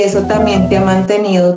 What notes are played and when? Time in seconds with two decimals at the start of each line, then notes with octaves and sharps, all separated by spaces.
0.13 E2
0.23 F#5
0.34 E2
0.39 F5
0.55 E1 E5
0.76 C3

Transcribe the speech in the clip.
eso también te ha mantenido